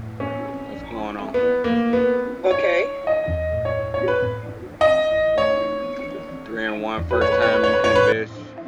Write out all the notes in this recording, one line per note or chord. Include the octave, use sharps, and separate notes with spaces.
C#4
B3
A#3
B3
C#5
D#5
C#5
C#5
B4
D#5
C#5
B4
C#5
B4
C#5
B4
C#5
B4
C#5
B4